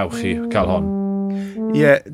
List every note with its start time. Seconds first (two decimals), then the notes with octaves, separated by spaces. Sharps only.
0.10 A#3
0.58 G3
1.56 A3